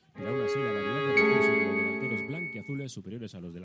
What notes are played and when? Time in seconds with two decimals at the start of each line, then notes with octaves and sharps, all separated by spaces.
0.19 C#4 G#4
1.17 G3 A3 C#7